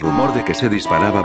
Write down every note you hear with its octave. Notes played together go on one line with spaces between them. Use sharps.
A2 A#3 D4 G5 A#5 C#6 D#6
F2 E4